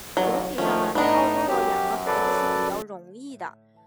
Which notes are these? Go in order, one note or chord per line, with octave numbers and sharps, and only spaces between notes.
A1 F#3
D2 D#3 F3 A3 C#4
A2 B3 D4 D#4
F#2 G4
A4 B4 D5